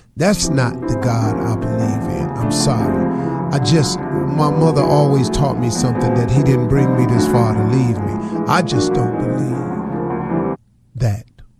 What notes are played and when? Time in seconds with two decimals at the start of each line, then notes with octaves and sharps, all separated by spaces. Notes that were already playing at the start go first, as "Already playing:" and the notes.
0.23 F2
0.42 C3 E3
0.63 B2
0.82 G#3 C4 E4
1.02 D2
1.21 C3 F3 A#3 C#4
1.42 F3
1.61 A3 C4
1.80 E2
2.00 C3 F3
2.20 C#3
2.41 F3 A3 D4
2.60 D2
2.79 C3 F3 G#3 C4
3.00 C#2
3.18 C#3
3.24 E3
3.39 F#2
3.58 D3 F#3
3.78 C#2
3.98 C3 F3
4.18 F2
4.37 D3 G3 B3
4.57 B2
4.76 F#3 B3 E4 G#4
4.97 A2
5.16 F#3 A3
5.36 G#2
5.56 F3 G#3
5.75 E2
5.95 B2 G#3 C4 F4
6.15 C3
6.35 D#3 F#3 B3 E4
6.54 D#2
6.75 D3 G3 C4 D#4
6.93 A2
7.14 F#3 A3 C#4 F#4
7.34 D2
7.52 D3 F#3
7.72 A#2
7.92 F3 G#3
8.12 A2
8.31 E3 G#3
8.52 A#2
8.71 F#3 A#3 D4 F#4
8.91 G#2
9.10 E3 G#3 C4 D#4
9.31 A#2
9.50 F3 G#3 C#4
9.71 D2
9.89 C#3 F3 A#3
10.10 D2
10.29 C3 E3 G3